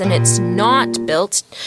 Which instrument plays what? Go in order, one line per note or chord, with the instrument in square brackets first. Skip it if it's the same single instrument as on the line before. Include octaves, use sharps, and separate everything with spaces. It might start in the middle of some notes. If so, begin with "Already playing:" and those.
[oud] A#2 G3